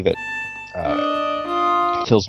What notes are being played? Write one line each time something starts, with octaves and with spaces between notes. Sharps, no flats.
A5
D4 D#5
F4 D#6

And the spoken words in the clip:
that uh, tells